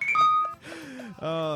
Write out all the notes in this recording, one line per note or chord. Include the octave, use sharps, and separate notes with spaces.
C#7
D7
D#6